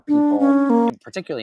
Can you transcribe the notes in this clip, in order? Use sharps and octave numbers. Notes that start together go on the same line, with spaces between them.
D4
C#4
A#3